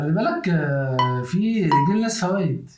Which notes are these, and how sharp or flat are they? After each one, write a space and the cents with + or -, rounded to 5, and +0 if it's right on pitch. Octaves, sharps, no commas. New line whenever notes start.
B5 +10
B5 -40